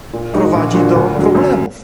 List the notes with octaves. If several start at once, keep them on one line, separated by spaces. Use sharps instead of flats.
A#2
G#3 D#4 F#4
A#1
A#2 F#3 D4 F#4
D2
D3 F#3
F#2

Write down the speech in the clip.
prowadzi do problemów.